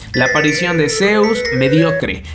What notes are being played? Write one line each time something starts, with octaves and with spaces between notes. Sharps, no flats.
C5 A6 B6
B4 A#6 C7
A#4 B6 C#7
A#4 C7 D7
C5
B4
A#4
A4
G#4
C5
A4 B6 C#7
B4
A#4 A#6 C7
C5
B4
C#5